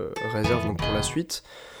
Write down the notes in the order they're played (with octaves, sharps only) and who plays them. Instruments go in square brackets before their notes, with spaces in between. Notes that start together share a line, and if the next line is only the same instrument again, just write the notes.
[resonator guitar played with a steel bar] A4
[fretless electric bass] F2 D#3 E3 [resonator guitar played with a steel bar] A3 B3 [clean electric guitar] G#5
[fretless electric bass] F1 [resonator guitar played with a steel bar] B2 G#4 [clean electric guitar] D#3 D#5